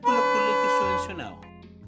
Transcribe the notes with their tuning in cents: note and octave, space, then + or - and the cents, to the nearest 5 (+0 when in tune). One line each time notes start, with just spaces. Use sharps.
C#4 +45 B4 +25